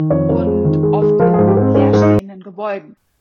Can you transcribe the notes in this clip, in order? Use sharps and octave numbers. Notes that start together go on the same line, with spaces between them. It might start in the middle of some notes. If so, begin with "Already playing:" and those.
Already playing: D#3
F2 C#5
F2
G#3
D#3
G#3
G#3
F3 A#4
G#4
G#2
G4
G#2 C4
G#2 C#4
G#2
D#4